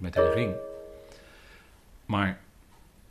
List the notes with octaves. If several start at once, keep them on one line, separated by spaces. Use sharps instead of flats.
E4 G#4 A#4 C#5 D#5